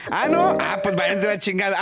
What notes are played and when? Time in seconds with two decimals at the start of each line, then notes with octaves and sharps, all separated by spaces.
0.23 G2 D#3 G3 C4 D#5
0.74 D5